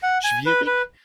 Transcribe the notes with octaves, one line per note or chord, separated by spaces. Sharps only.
F#5
G#5
B4
B4